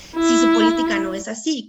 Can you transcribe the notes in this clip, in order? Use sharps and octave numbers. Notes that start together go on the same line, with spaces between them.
E4